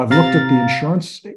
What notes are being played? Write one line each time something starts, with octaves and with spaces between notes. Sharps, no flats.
C3 F5 A#5 A6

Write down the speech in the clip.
I've looked at the insurance.